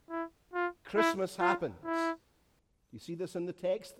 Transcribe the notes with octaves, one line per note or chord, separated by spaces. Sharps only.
E4
F4
E4
F4
E4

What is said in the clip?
Christmas happens. You see this in the text?